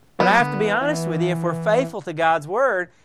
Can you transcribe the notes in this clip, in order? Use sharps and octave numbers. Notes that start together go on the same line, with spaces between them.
F#3 B3
D3
E3
E3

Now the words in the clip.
But I have to be honest with you, if we're faithful to God's Word,